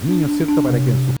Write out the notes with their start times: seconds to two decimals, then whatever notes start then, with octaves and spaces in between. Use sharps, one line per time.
0.08 D4
0.28 D4
0.48 D4
0.68 C3
0.88 C3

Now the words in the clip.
niños, ¿cierto? Para que en sus